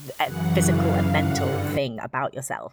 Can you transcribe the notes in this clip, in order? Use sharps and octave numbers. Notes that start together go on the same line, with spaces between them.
F#2 C#3 E3 F#5
F5
G2 D3 F#5